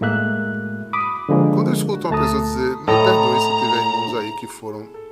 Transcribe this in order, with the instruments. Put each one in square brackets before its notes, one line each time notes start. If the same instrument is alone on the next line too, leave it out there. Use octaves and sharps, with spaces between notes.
[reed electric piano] A2 G#3 A#3 E5 F#6
B5 D6 D#6
D3 F3 G#3 A#3 D4
D2 A3 A5 A#5 D#6
[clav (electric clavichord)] A2 A4 D#5 [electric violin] A#5